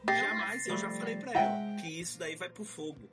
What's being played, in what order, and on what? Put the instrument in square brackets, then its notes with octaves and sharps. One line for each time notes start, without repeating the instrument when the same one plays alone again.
[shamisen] G4 [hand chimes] A6 A#6 C7
[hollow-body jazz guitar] F3 G3 A3
[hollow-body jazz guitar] G#3 A#5 [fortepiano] E5 F#5 G5